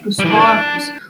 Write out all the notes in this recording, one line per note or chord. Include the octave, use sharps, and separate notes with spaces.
G3
E3
D4
A#3
D4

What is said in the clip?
para os corpos